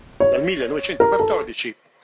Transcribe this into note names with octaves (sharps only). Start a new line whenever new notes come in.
C#5
A#4
A4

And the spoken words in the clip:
dal 1914,